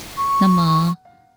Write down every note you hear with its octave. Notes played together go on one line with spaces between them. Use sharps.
C#6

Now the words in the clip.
那么